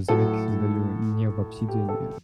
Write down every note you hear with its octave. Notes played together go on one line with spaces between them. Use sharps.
A2 F#3 A4
G4
A4